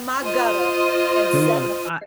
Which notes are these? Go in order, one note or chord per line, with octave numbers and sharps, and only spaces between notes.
F4 C5 D#5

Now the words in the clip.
my gutter and Come on. I,